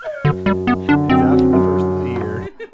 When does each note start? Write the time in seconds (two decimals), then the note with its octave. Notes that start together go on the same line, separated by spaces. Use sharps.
0.24 F#2 D3
0.46 F#2 G3
0.67 F#2 B3
0.88 D3 D4
1.09 F#2 C4
1.32 F#3
1.53 F#2
1.74 F#3